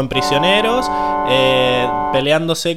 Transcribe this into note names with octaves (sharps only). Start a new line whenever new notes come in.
F#3 G3 D4 A4 F#5 C6